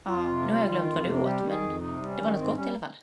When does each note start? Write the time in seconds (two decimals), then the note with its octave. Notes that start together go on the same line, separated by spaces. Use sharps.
0.08 F2 F4
0.28 C3
0.46 G3
0.65 D#3
0.85 F2
1.03 C3
1.22 G3 G4
1.41 D#3
1.50 G#4
1.60 F2
1.80 C3 D#4
1.97 G3
2.08 C#4
2.17 D#3
2.36 G#2 C4
2.54 G3 C#4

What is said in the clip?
Ja. Nu har jag glömt vad du åt, men det var något gott i alla fall.